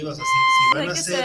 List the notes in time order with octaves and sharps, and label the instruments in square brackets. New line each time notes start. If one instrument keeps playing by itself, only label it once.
[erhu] C6